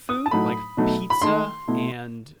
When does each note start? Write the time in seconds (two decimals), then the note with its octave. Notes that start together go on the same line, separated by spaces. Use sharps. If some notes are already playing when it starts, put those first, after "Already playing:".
0.09 D#6
0.26 A5
0.31 A2 F#3 A3 D#4 B5
0.77 B2 F#3 A3 D#4
1.10 B5
1.22 D#3 A3 D#4 C6
1.68 B2 A3 E4